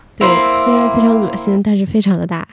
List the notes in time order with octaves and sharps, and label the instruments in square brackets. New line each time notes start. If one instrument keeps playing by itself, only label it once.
[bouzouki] A#3 C4 E4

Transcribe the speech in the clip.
对，虽然非常恶心，但是非常的大。